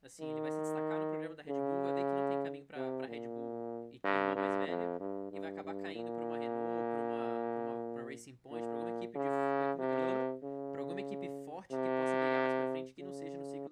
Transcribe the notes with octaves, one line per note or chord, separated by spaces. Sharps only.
D#3
C#3
C3
A#2
G2
G2
F2
G2
G2
G2
A#2
A#2
C#3
C3
C#3
C3
C#3